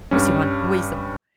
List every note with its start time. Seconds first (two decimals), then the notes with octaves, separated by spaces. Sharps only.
0.11 G2 G3 C#4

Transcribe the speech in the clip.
不喜欢，为什么？